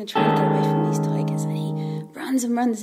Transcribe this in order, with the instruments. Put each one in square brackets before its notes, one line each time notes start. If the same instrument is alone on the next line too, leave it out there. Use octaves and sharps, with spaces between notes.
[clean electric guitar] D#3 G#3 C#4 G4 A4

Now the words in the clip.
and trying to get away from these tigers, and he runs and runs,